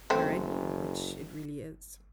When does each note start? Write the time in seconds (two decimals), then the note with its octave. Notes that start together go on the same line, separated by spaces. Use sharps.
0.10 F#1 A3 C4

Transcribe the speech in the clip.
already, which it really is.